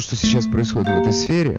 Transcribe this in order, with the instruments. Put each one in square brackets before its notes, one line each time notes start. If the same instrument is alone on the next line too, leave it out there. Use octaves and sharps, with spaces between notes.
[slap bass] A3
[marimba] A#3 G4 F5